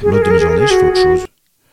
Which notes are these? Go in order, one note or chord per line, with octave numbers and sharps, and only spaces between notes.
G#4
A#4
G#4
A#4
G#4
A#4
G#4
F#4
F#4